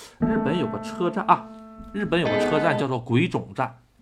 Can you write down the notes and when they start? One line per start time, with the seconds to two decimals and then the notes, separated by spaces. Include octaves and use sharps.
0.22 A3
2.25 G#3 B3 D#4 A4